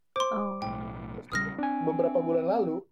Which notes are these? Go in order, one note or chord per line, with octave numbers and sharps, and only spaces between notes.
C5 C6 D6
B1 A2 G5
A#1 C#3 G3 D#6 F6 A#6
C4 D4 G#5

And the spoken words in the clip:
Oh, Meskipun beberapa bulan lalu